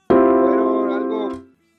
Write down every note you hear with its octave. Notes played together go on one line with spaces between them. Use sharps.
C4 E4 F4 G4